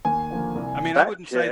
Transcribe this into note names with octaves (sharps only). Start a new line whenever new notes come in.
D#2 G#5
D3 F3 A#3
C2